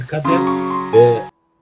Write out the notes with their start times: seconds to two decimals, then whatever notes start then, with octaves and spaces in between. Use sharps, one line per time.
0.25 C#3 F#3 C#4 C6
0.47 C#6
0.70 C6
0.93 G#5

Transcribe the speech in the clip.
kader ve